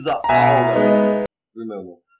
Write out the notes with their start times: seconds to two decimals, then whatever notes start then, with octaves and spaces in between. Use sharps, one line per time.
0.24 A#5
0.29 B2 E5 G#5
0.73 G#3 B3 D#4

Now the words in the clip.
за аурата? Примерно.